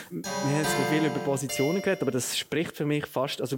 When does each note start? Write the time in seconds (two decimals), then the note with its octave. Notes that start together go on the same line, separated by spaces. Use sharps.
0.24 C#3 G3 G#5
0.64 D3 F3 G3 D4 F4 G4
1.49 D5 F5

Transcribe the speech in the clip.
Wir haben jetzt viel über Positionen geredet, aber das spricht für mich fast, also du